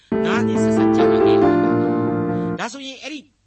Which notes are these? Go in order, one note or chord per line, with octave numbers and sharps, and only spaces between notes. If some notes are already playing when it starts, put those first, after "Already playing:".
G3 A3
A2 A3
A2 A3
G3 E4 G4
G3 F4 A4
A2 E4 G4
F3 D4 F4
A#2
A#2
F3
F3